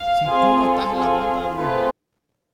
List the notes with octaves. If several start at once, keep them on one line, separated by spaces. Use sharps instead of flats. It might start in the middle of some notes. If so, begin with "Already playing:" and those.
Already playing: F5
C4 F4 G#4
A4
C4 F4 G#4
A3 C4 F4 G#4 B4